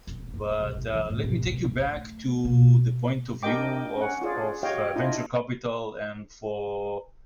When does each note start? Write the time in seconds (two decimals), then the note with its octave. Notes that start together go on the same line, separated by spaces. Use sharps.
0.07 D#1
0.34 G2
0.60 C2
0.77 E4
0.94 E3
1.10 A2
1.24 C3
1.46 G#3
1.58 D1
1.79 A3
2.45 B2
3.43 D4 G4 A#4 D#5 G5 D6
3.97 C#4 F#5
4.22 F4 G#4 D5
4.63 F#4 G4 C#5 D#5 F5 G5
4.96 D4 E4 F4 D#5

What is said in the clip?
But uh, let me take you back to the point of view of, of uh, venture capital and for